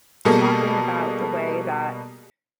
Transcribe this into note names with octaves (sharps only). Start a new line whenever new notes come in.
B2 G3 A#3 G#4 A4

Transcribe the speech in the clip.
talking about the way that